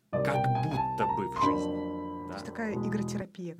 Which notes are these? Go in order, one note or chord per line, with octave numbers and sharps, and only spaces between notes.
C2 C3 D#3 G3 D5
G5
G#5
G#5
A5
A5
A#5
C6
F2 D3 F#3 A#3 B5
E2 B2 G#3